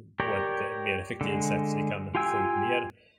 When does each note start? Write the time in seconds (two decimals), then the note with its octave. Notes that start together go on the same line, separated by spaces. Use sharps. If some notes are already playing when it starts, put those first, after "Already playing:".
0.20 G4 A#4 C#5 D5
1.21 D3 G#3
2.15 F4 G4 G5 G#5 E6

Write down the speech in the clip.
på ett eh, mer effektivt sätt så vi kan få ut mer